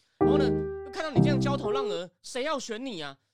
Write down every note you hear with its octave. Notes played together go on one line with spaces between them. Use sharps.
D#2 D#3 G#3 G4
C2 C3 G3
G#4